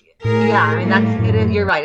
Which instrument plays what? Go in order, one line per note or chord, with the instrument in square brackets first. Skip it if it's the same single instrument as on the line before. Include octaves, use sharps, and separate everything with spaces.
[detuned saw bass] A2 [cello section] G#4 A#4
[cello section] G3 A3 A#3
[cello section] F#2 [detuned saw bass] A2